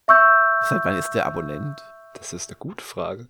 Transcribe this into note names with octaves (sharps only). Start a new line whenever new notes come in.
E5 C#6 E6 G6